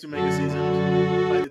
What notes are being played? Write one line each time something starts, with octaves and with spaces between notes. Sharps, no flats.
F#2 D3 F#3 F#4 A4
F#4 A4